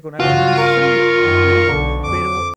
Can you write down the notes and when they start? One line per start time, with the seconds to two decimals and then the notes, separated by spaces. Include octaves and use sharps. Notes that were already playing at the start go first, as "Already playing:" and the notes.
0.20 G2 C#3 F4 F#4
0.58 A#4 C#6
1.19 F#2 D#3
1.65 B1 D3
2.03 F2 D6